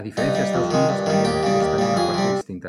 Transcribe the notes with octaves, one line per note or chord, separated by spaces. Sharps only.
G2 D#4
G3
F2
D#3 G#3
G2
D#3 G3
D#2 G4
C#3 G3
D#2
C#3 G3
F2 G#4
C3 G3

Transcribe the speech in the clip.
diferencia de Estados Unidos, también México está en una parte distinta